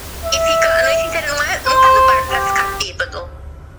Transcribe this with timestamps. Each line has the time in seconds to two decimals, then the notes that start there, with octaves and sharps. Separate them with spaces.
0.25 E5
1.67 C5
2.30 G4